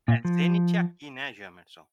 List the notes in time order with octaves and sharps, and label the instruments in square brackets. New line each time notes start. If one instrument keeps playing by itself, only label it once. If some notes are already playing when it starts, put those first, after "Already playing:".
[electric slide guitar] A#2
F3